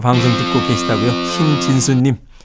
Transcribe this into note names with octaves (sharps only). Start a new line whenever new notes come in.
F3 C4